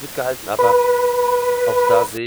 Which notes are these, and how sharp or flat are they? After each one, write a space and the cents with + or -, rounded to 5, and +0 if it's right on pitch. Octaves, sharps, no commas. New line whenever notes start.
B4 -15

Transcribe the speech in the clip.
mitgehalten, aber auch da sehe